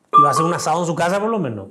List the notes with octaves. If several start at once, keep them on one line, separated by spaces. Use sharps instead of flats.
A4 D6
A4 C#6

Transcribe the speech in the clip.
Y va a hacer un asado en su casa por lo menos.